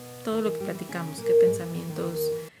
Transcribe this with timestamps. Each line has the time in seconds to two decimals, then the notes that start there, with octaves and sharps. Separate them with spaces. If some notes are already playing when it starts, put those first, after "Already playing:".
Already playing: B2 B3
0.32 D#3 D#4
0.46 E3 E4
0.60 G3 G4
0.74 E3 E4
0.89 C#3 C#4
1.17 A#2 A#3
1.46 G#2 G#3
1.60 E2 E3
1.74 E2 E3
1.88 D#2 D#3
2.03 D#2 D#3
2.31 E3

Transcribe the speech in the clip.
Todo lo que platicamos, ¿qué pensamientos